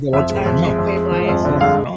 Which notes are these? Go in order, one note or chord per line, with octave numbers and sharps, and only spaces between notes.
F2 E5
G#3
F2
G#3
F2
G#3
F3
F2
D3
G#3 F5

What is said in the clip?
bochorno. a No, eso. mano,